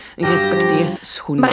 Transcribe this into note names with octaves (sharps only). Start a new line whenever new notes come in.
G2 F#3 G4 A#6
F3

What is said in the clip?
een gerespecteerd schoenmaker.